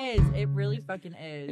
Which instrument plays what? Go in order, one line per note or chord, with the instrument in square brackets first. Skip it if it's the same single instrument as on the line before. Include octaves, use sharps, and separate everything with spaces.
[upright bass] C#3